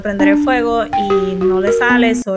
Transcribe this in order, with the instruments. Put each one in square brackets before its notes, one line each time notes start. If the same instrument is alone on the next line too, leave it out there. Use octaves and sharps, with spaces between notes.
[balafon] D4
G5
G4
F#4
A#4
B3